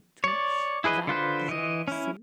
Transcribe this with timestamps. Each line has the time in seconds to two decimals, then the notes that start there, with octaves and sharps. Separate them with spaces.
0.24 C#5 D5
0.84 E4 G#4 B4 D#5
1.07 D3 F4 B4 C5
1.48 E3 D#5
1.88 C#4 E4